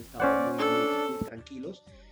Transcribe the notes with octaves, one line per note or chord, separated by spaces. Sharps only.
C#4 C5 D5 F#5
D4 A4